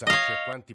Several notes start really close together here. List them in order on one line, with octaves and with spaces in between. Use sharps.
D#5 F5 C#5